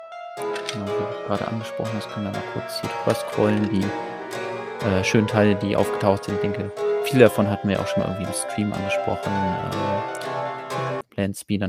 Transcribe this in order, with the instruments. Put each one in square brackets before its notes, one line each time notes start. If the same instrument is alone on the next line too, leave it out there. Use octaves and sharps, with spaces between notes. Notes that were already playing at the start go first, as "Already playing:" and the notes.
Already playing: [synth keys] E5
F5
[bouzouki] F3 G#3 B3 E4 [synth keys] F5
[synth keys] E5
D#5
[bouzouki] F3 G#3 B3 E4 [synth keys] D5
[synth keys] D#5
[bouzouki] A#2 F#3 A#3 [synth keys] D5
[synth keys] C#5
[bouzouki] A#2 F#3 A#3 [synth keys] D#5
[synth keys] E5
[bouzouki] A#2 F#3 A#3 [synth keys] F5
[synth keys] E5
[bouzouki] A#2 F#3 A#3 [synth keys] D#5
[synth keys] C#5
D5
[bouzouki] A#2 F#3 A#3 [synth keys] G#4
[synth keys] F#4
E4
E4
[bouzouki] A#2 F#3 A#3 [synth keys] D#4
[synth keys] E4
F#4
G4
[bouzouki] A#2 F#3 A#3 [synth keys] G4
[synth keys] G4
G#4
A4
B4
[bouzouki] A#2 F#3 A#3 [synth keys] A#4
[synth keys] A4
A#4
B4
[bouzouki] D#3 G#3 B3 [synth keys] C5
[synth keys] B4
C5
[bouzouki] D#3 G#3 B3 [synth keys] F5
[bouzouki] D#3 G#3 B3
[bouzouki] D#3 G#3 B3 [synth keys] E5
[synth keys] F5
F5
F5
[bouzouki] G3 C4 E4
[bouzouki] G3 C4 E4 [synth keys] E5
[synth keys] E5
[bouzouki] G3 C4 E4 [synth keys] F5
[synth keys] F5
[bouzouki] G3 C4 E4 [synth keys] F5
[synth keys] E5
F5
F5
[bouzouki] C3 E3 A3 D4
[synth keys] F#5
F5
E5
[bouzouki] C3 E3 A3 D4
[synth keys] D#5
F5
F#5
[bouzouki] C3 E3 A3 D4 [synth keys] F5
[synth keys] E5
F5
E5
[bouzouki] C3 E3 A3 D4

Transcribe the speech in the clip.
genau, wo du es gerade angesprochen hast, können wir mal kurz hier drüber scrollen. Die äh, schönen Teile, die aufgetaucht sind. Ich denke, viele davon hatten wir auch schon mal irgendwie im Stream angesprochen. Ähm, Landspeeder,